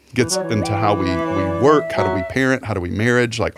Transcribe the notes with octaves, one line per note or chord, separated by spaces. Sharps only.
E3
F#3 D5
E3 C#5
G5
E5
C#5
D5
E5
F#3